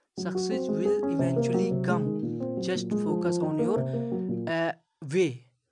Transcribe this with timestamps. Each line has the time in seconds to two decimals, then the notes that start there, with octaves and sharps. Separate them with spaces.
0.17 F#3
0.35 F#4
0.51 C4
0.68 G#3
0.85 G#4
1.03 C#4
1.19 C3
1.36 A#3
1.54 F#3
1.71 C3
1.89 G#3
2.06 D#3
2.23 A#2
2.40 C4
2.57 F#3
2.75 A#2
2.91 G#3
3.08 F3
3.25 F3
3.43 D#4
3.59 A#3
3.76 C3
3.93 A#3
4.12 F#3
4.28 A#2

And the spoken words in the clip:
success will eventually come just focus on your way